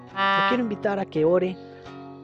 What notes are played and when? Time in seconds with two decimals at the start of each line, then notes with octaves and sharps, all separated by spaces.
0.17 G3